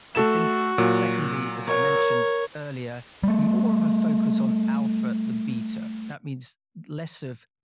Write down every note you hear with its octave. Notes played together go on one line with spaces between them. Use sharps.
A3 F#4 A4 E7
A#2 F#3
A#4 C#5
G3 A3